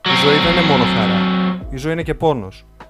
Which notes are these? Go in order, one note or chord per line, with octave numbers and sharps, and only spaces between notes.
F#3 C4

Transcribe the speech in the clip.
Η ζωή δεν είναι μόνο χαρά. Η ζωή είναι και πόνος.